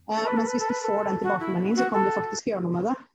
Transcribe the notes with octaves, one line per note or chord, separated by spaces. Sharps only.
A4
B4
A4
B4
A4
B4
B4
A4
F#4
E4
F#4
A4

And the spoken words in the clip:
Uh, mens hvis du får den tilbakemeldingen, så kan du faktisk gjøre noe med det.